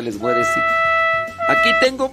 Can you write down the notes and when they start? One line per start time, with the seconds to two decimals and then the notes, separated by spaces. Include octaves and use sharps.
0.23 E5
1.40 E5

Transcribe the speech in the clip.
les voy a decir. Aquí tengo